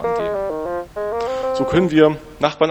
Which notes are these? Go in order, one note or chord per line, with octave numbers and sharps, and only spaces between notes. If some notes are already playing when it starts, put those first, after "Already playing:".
A#3
G#3
G3
D#3
F3
G#3
A#3
C4
C4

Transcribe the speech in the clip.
an dem. So können wir Nachbarn